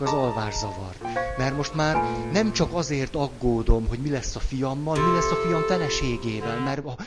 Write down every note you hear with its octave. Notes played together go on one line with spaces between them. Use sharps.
G#4 D#5 A5 A#5
A#2 G5
C5 F5 C#6 G#6
A#2 A3 B4 G#5 B5 D7
C3 F3 E4 A4
D3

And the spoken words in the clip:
az alvászavart. Mert most már nem csak azért aggódom, hogy mi lesz a fiammal, mi lesz a fiam feleségével, mert